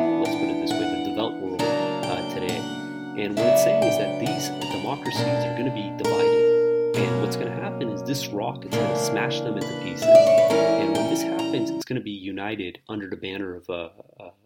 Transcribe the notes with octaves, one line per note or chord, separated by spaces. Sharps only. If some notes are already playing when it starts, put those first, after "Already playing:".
Already playing: E3 B3 D4
G5
F#5
C#3 F#3 A#3 D4 A#5
G5
F#5
C#3 F#3 B3 D4 E5
G5
F#5
A#5
G5
A#5
B2 A#3 D4 G5
A#4
B2 F#3 A#3 C#4
C#3 E3 A#3 D4
B4
E5
D5
C#5
B4
E3 G3 C#4 A#4
G5
A#5